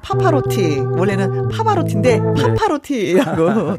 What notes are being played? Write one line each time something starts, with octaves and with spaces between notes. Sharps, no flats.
B2 G4
B2
B2
B2
A2
E3
G4
A2 A4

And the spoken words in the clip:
파파로티. 원래는 파바로티인데 네. 파파로티라고.